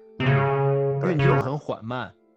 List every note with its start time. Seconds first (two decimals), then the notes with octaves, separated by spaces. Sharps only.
0.20 C3
0.26 C#3
1.19 C#3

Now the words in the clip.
嗯，运镜很缓慢，